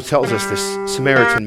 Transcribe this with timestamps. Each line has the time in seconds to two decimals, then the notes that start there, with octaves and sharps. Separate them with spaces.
0.23 A#3
0.27 G3
1.16 A#3